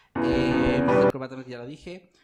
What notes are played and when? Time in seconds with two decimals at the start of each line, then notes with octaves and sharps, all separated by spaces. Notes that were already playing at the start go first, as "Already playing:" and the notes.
0.15 E2 C#3 E3
0.51 E2 C#3 E3
0.88 B2 G3 D4 G4 B4